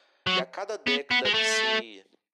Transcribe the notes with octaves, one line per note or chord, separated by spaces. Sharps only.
F#3
B3
B3
G#3
A3